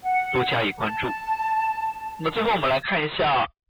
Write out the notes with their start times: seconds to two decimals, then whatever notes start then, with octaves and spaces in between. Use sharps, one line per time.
0.03 F#5
0.80 A5